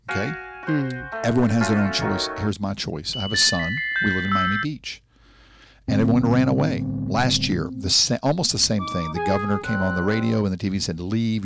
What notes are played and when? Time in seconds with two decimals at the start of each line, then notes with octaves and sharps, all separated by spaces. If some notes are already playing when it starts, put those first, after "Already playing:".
0.08 F#4 F5 G#5
0.63 F#4 C5
1.12 A3
1.61 A3 C#4 F4 F#4
2.02 D#3 F#3
3.13 F#7
3.34 A6
3.59 B6
3.77 C7
3.96 G6
4.32 E6
5.88 A2 D3 G3 B3 C4
8.79 D#4 D6
9.15 G#4 G#5
9.63 D3 G3 C4 F#6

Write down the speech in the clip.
Okay. Everyone has their own choice. Here's my choice. I have a son. We live in Miami Beach, and everyone ran away last year. The sa- almost the same thing. The governor came on the radio and the TV said, "Leave.